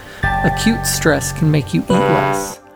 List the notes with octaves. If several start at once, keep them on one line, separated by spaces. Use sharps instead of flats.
F#1 G4 A5 A6
G2 C#3 B4